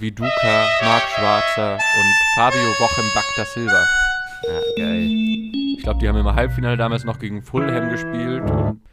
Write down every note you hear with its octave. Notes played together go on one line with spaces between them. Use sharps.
D#5 E5
G4 C#5
C#5 D#5 E5
A5
C#5
F#5
A#4
A3
C#4
A#1
B2
C3
E3 E4
D2 G#2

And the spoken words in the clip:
Viduka, Marc Schwarzer und Fabio Rochenbach da Silva. Ja, geil. Ich glaube, die haben im Halbfinale damals noch gegen Fulham gespielt und